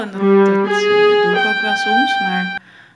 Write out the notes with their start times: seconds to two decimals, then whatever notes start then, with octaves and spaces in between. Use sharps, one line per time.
0.18 G3
0.70 G#4
1.40 G5